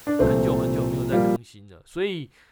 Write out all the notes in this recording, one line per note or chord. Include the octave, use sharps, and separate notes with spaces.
D4
C2 A#2 F3 A3 C4
A#2 F3 G3 A#3